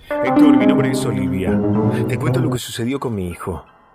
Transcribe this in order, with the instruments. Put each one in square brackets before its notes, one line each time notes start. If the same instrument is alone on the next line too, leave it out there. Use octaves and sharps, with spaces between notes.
[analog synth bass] D4
C4
D4
C4
G#3
C3
G#2
G#2
A2
B2
B2
C3